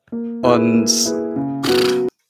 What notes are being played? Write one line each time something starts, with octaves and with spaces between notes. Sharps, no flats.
A#3
E4 G#4 B4
A#3
E4 G#4 B4
C#3
F#3 B3 F#4 B4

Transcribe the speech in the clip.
und pff,